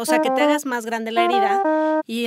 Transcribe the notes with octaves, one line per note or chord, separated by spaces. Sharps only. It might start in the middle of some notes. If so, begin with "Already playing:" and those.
D#4
C4
D4
F4
G4
G4
D#4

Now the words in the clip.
o sea, que te hagas más grande la herida y